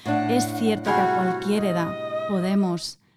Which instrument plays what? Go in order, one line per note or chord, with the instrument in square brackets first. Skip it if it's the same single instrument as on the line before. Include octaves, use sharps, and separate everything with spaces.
[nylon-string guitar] A2 D4 [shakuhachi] F#5
[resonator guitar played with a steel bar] C3 G3 G#4 [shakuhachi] F#4
[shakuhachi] D#5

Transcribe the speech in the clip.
Es cierto que a cualquier edad podemos